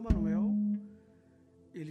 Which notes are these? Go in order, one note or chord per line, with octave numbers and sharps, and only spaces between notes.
G#3